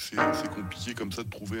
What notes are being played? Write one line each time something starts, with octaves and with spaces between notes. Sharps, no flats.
B2 D3 D#3 D4 D#4